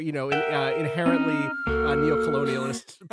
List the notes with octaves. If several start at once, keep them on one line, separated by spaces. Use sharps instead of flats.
A#4 E5 F#5 G5 F#6
C4 C#4 D#4 F6
C#2 A#3 F#4 A4